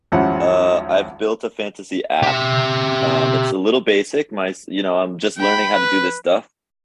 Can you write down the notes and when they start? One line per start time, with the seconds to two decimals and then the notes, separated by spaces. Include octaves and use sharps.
0.12 G#1 E2 F3 G3 C#4 F#5
2.23 G4 E5
5.38 G5 B5
5.73 B4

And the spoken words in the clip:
Uh, I've built a fantasy app. Um, it's a little basic. My, you know, I'm just learning how to do this stuff.